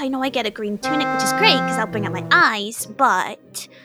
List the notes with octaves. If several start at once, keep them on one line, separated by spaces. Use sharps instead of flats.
D#3 C4 C5
F3
A#2 E3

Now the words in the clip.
I know I get a green tunic, which is great because I'll bring up my eyes, but